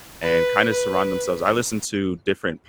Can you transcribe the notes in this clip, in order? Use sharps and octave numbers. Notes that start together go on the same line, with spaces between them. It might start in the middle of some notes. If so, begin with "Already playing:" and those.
B4
B4